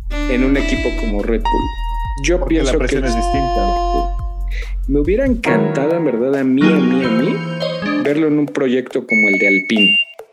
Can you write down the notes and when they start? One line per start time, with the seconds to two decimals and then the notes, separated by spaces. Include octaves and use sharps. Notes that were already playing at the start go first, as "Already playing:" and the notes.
0.11 D4
0.55 E4
1.45 A#5
3.05 F4
5.45 D#3 F#3 E4 A#4 B4 C#5
6.61 F#3 A#3 D#4 F4 G4 G#4
7.00 E3 C5 G6 C#7 F7
7.60 C5 C#5 D#5
7.82 G#3 D4
9.10 C#7
9.78 F7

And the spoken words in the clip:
en un equipo como Red Bull. Yo pienso la presión es distinta. Me hubiera encantado, en verdad, a mí, a mí, a mí, verlo en un proyecto como el de Alpine.